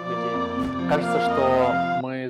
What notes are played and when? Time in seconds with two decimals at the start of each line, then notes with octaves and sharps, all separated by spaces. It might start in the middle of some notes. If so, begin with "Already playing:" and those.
Already playing: F3 D5
0.11 A#3
0.34 F2
0.57 C3
0.79 F3
1.01 A#3 F5
1.24 F2
1.32 D#5
1.47 C3
1.62 F5
1.70 F3